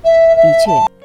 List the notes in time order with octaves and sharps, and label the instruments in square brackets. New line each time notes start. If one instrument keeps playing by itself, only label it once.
[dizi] E5
E5
A5